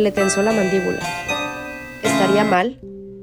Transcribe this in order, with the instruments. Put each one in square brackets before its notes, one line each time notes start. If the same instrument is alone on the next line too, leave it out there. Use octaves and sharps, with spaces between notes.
[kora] G4 E5 [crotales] G6 B6 E7
[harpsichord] E3
F3 F4
[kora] B3 D4 [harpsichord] D#6
[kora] C#3 E3 [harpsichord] G#3 A3 F4 [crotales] F6 B6 C7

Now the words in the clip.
le tensó la mandíbula. ¿Estaría mal?